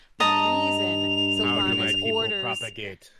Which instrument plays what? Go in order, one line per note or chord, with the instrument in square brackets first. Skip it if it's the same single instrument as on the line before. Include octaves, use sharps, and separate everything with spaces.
[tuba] G2 [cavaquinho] D#5 A5 A#5 [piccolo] F7